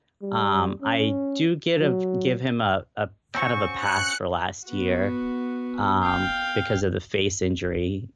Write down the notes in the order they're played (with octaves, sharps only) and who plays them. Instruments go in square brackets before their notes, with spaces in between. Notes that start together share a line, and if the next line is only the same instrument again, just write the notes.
[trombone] G3
C#4
F#3
[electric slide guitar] C4 C#4 F#4 [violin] C#6
[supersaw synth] F#6 C#7
[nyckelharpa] B3 F#4
F5 G5